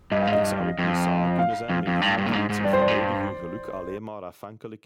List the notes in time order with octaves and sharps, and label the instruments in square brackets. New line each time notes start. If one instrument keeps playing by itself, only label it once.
[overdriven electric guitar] G2 [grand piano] D#5
[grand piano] F5
[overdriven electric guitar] G#2
[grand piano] D#5
[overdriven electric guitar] G2
F2
F2
[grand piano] F5
[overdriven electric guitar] F2
F2
G2
G2
A#2
G#2
G#2
[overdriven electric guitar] G2 [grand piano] D5
[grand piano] C5
D5
[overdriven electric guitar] G#2
G2